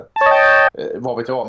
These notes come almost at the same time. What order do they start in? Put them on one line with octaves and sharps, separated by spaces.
A5 C#5 D#5 G5